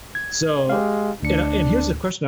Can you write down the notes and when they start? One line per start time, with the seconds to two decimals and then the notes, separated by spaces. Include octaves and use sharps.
0.15 G#6
0.70 G#3 G4 F5
1.23 D2 D4 C#7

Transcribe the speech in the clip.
so, and and here's a question.